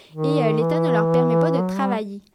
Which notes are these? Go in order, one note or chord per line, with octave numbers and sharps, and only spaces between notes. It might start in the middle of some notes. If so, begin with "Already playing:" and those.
D#3
E3
F#3
G3